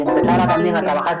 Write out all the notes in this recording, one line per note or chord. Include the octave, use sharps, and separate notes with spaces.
D#4 F4 F#4 B4 C5 A5
C2 B2 G3 G#3 A#3
D#5 A5 D#6 A6 B6
G#3
F#3